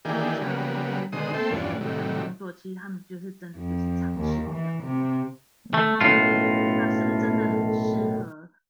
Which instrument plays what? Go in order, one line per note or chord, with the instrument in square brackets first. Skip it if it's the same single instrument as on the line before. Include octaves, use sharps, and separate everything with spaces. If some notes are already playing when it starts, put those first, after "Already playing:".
[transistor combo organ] D#3 E3 A#3 D4 G4 G#4
C#3 F#3 G3 A#3 B3
B2 D3 D#3 G#3 C5 D#6
A3 C4 A4 C5 E5 G5
E2 G2 B2 F3 C#4 D4
A2 C3 D#3 F#3 G3
[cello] F2
D#2
E3
C3
[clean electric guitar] A3
B1 F#2 A2 F4